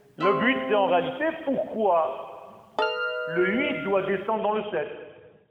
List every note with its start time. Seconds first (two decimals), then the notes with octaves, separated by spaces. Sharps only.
0.20 C4 E5 C6 C#6
2.79 A4 B4 D#5 F6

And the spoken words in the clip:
Le but, c'est en réalité pourquoi le 8 doit descendre dans le 7.